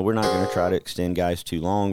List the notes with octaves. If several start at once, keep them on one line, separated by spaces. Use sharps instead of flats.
C#4 D4 F#4 G#4 A#4 C5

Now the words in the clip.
we're not going to try to extend guys too long.